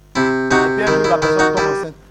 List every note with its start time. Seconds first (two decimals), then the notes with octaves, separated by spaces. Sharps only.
0.16 C3 E4
0.51 C3 D#4 F#4
0.87 D#3 E4
1.04 E4
1.22 D#3 E4
1.39 D#4 F#4
1.57 G3 E4